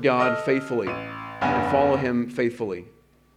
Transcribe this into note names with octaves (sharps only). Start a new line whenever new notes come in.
A4 D#5 D#6 F6
A1 D#7
F1 G2 C#3 B3 G#5